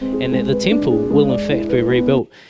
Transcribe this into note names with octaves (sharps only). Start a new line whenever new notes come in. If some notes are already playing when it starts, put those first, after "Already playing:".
Already playing: G#3 C4 B4
G#4
G#3
B4
D4
G#4
G#3
D5
E4
B4
B3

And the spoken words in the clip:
and that the temple will in fact be rebuilt.